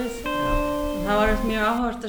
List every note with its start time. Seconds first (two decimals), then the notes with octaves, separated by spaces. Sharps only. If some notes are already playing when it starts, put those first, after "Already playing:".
Already playing: A#4
0.25 D4 C5
1.08 C4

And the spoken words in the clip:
við. Já, og það var eftir mjög áhört